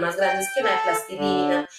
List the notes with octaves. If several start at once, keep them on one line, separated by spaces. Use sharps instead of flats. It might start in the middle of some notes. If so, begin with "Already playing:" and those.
G5
A4
D3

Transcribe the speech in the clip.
más grandes que una de plastilina,